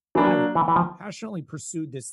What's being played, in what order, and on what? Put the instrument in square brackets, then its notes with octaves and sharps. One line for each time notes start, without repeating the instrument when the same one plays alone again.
[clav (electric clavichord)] E3 [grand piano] F#3 A#3 D4
[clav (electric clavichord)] E3
E3
F3